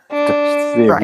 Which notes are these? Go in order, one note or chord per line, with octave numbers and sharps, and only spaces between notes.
D4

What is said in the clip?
to see if Right.